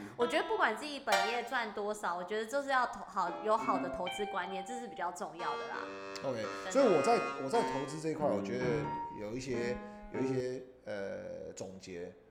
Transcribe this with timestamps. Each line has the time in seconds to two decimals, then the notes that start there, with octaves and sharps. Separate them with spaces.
0.22 E4
1.12 D5 F5 G5 A#5 G6 A#6
3.26 E4 G#4 D5
3.58 C3 C4 C#4 E5 C#6 E6
3.75 C5 E5 F5
4.07 G5
5.39 A#3
5.73 G2
6.43 G2
6.79 C#3
7.53 C3
8.20 G2
8.61 D2
8.84 A#5
9.54 G#3
10.14 C3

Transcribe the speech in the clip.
我觉得不管自己本业赚多少，我觉得就是要投好有好的投资观念，这是比较重要的啦。OK，的所以我在我在投资这一块，我觉得有一些有一些呃总结。